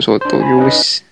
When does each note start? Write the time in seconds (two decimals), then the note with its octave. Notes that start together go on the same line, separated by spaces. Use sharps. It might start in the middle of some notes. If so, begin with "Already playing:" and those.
0.21 D4 C5
0.40 G#5 B5
0.58 C#4 D#4 B4 D#5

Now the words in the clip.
soto ki wis